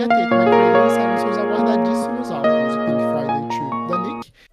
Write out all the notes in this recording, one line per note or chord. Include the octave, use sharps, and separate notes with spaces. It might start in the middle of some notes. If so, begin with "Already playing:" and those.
Already playing: A#3
F5
A#2 C#5
G#4
A#4
A#3 C#5
A#3
A#3
A#3
A#3 D#5
A#2
A#2 G#5
A#5
A#3 C#6
D#6